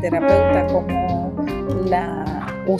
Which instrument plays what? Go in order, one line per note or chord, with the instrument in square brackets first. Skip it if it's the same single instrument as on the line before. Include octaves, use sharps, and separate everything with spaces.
[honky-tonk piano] E4
[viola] C#4 [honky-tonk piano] D#4
[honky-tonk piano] D4
C#4
C4
C4
C#4
D4
C#4